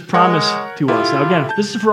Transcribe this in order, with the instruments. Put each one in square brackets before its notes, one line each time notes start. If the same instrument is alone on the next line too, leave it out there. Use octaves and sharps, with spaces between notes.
[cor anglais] G#3 [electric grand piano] A#4 C#5 F#5
[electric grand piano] E4 G4 A4 [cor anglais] F4
[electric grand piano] A5 G6